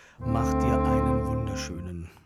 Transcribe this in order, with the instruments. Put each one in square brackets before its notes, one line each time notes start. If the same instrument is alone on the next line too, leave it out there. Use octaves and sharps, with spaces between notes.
[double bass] D2 C4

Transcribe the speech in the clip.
macht dir einen wunderschönen